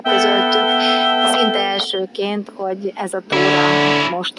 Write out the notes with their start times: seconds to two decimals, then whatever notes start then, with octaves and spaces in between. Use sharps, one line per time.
0.06 B3 A4 E5 F#5 G5 G7
3.33 D3 C#4 E4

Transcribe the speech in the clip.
közöltük szinte elsőként, hogy ez a tóra most